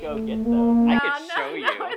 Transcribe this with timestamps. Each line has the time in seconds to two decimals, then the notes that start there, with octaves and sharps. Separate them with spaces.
0.08 A3
0.45 A#3